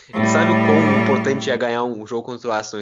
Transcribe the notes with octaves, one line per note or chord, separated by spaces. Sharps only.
A2 G3